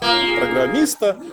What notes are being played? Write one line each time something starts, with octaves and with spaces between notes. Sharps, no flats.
A#3 F4
F4
G#4
F5
G#4